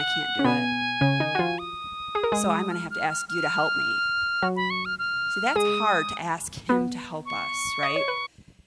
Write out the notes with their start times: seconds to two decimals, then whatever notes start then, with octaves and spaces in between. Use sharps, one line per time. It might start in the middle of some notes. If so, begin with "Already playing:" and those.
Already playing: F#5
0.39 C#4
0.45 B2 B3 G#5
1.01 C#3 C#4
1.20 D#3 D#4
1.35 F#4
1.39 F3 F4
1.59 D#6
2.15 G#4
2.23 A#4
2.32 G#3 G#4
2.71 F6
2.90 F6
3.10 F6
3.29 F6
4.42 F#3 F#4
4.56 B5
4.70 C#6
4.85 F6
4.99 F6
5.56 G#3 G#4 D#6
6.69 B3 B4
7.26 C#6
7.83 D#5
7.96 C#5
8.08 B4